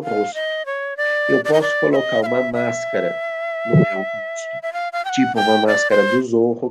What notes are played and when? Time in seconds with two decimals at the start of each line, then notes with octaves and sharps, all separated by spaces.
0.03 F5
0.34 D#5
0.66 C#5
0.97 D5
1.45 D5
1.53 D#5
1.62 D5
1.92 E5
1.96 D#5
2.23 F5
2.26 E5
2.54 E5
4.63 E5
4.73 F5
4.93 F5
5.05 G5
5.09 F#5
5.35 G5
5.67 D5
5.91 C5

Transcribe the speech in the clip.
rosto. Eu posso colocar uma máscara no meu rosto, tipo uma máscara do Zorro,